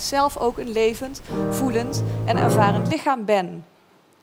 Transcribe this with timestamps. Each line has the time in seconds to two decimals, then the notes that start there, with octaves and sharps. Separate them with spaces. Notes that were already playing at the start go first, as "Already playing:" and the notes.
1.28 A#2 D#3 G3
1.88 A1
2.33 A#2 C#3 E3 F3 G3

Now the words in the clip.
zelf ook een levend, voelend en ervarend lichaam ben.